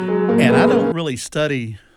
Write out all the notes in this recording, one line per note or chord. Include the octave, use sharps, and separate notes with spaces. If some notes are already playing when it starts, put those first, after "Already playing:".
Already playing: F#3
G#3
A#2 A#3
G#3 B3
C#3 A#3 C#4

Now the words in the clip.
And I don't really study